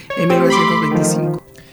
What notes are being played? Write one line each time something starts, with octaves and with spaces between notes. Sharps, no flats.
C#5
A3 C4 G4
B5 C6 D6
D#3 F3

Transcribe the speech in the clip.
en 1925.